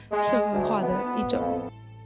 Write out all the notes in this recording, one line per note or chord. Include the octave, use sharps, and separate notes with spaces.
G#3
D2
B3
F2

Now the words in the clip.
社会化的一种